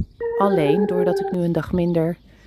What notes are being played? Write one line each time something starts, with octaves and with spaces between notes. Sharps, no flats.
A#4
G4
G#4
G#4
G4